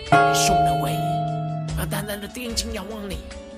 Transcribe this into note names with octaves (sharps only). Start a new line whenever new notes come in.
D#3 G#4 C#5 F5